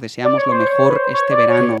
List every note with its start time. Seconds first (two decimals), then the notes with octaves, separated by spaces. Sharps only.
0.25 D5
0.38 C#5
0.52 C5
0.67 C#5
0.90 B4
0.96 C5
1.14 C#5
1.31 D5
1.49 C#5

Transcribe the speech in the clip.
deseamos lo mejor este verano.